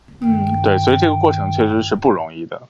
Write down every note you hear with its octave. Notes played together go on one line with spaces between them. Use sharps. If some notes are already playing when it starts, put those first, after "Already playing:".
G2 D#3 G5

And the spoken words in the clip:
嗯，对，所以这个过程确实是不容易的。